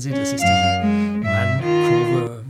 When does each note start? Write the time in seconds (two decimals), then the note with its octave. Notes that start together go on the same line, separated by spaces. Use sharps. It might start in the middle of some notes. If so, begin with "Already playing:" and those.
0.11 C#4
0.41 F#2 F5
0.81 G#3
1.25 G2 E5
1.60 D#3 F4